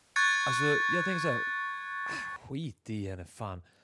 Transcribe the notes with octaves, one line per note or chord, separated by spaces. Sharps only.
C#6 F#6 G#6 A6 C#7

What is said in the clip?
alltså, jag tänker så här... ah, Skit i henne, fan.